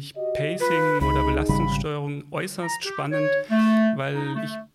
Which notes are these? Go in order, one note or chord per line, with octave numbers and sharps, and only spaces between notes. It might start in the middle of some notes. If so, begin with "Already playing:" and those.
F#4 G4 D#5
F4 B4
C#2 D#4 G#4 B5
G#1 C#3 G3 B5
A#5
G4
C#5
A3
D#4
A3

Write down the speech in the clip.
ich Pacing oder Belastungssteuerung äußerst spannend, weil ich